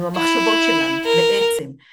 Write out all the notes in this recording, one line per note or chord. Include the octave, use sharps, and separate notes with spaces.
E4
A#4